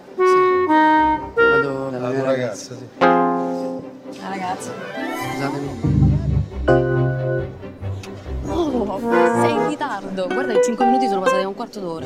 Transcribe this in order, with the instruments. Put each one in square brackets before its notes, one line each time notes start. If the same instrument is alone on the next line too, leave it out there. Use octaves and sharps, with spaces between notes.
[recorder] F#4
D#4
A#4
[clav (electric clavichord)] F3 C4 F4 G#4 C5
[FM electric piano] C#2 G2 B2 D3 D#3
C3 F4 G4 C5 D#5 F#6
[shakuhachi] A#3
[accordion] F3 F4 B4
A#2 F3
E3 G#4
[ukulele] F#4
B4
G4
C5